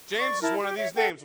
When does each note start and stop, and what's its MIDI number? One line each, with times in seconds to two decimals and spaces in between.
0.19 0.40 74
0.19 0.40 85
0.42 0.54 64
0.42 0.54 70
0.42 0.54 81
0.62 0.75 67
0.77 0.89 73
0.77 0.89 76
0.95 1.07 69
0.95 1.07 78
0.95 1.07 79